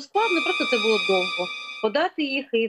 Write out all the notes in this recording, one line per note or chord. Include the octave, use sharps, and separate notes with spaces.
D6 D#6